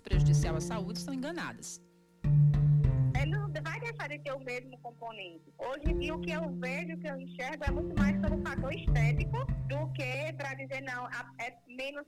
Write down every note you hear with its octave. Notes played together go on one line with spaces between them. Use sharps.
D3
F3
D3
D3
C3
D3
F3
F3
G3
F3
E3
D3
C3
C3